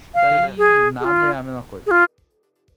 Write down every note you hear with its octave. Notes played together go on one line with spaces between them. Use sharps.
F5
G#4
G#4
F4
G#4
F4